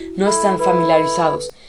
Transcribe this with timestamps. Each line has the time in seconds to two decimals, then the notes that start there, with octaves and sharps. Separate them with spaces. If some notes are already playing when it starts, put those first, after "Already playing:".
Already playing: E4 F#4
0.26 E4 A4
0.59 E4 B4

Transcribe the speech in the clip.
no están familiarizados,